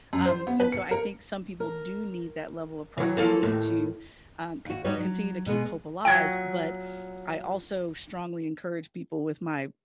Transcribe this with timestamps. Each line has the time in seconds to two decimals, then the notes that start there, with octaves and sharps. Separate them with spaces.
0.13 F#2
0.26 C5
0.47 B3
0.60 B4
0.72 C#7
0.91 A#4
1.60 A#4
2.98 D#3 E3 F#3
3.17 A#3 F4 A4
3.43 D#2 A2 D#3
4.65 D#2 F#4
4.84 G3 D#4 F#4 B4 C#5
4.98 F#3
5.46 B2 G#3 B3
6.05 A#2 F#3 G5 G#6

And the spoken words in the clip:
Um, and so I think some people do need that level of proximity to um, c- continue to keep hope alive. But I also strongly encourage people with my